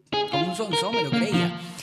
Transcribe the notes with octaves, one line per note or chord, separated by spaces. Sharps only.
G#4
F4
A#4
A#4
A#3
F3